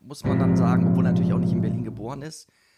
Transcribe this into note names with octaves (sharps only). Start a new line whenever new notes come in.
A#1 G#2 C3 F3